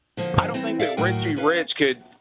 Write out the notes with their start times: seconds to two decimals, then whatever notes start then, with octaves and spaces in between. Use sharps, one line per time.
0.17 D3 F3 A#3
0.54 E3 G3 C4
0.79 A4 A#4 D5 E5 F5
0.97 D#2 A2 F#3 F#4 A#4 G5
1.36 C#4 B4 F5